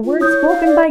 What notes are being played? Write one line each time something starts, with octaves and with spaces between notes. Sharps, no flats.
F4
E4 C#5 D#6 G6
F5
D5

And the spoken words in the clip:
word spoken by